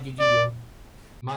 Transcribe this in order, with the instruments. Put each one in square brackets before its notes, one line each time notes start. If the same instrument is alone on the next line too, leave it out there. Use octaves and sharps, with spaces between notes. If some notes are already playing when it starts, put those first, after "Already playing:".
[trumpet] D5